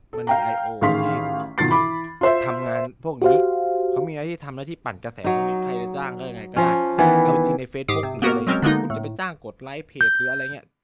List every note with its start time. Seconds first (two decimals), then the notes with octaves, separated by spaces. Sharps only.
0.13 A4
0.27 F5 G5 A#5
0.81 A1 D#3 G#4 F5 C6 B6
1.58 B2 D#3 F4 A6 C7
1.70 E3 B5 D6
2.21 F4 C5 E5
3.22 F#4 G4 C5 F5
5.24 F#3 D#4
6.56 F3 C#4
6.98 D#3 E3 B3 E4
7.88 G#2 G4 D6 D#6 C7
8.03 C3
8.22 A#3 B3 F#4 G4 A#4
8.47 F#3 G#3 C4 C#4 F#4 A#4
8.62 D3 G#3 A#3 B3 D#4
8.90 A2
10.01 G6